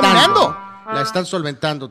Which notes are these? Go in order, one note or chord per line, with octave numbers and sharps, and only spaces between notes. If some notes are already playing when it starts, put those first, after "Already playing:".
Already playing: G3
A3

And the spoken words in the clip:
La están dominando la están solventando.